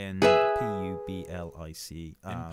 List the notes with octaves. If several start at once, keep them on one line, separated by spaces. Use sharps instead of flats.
G#4 B4 E5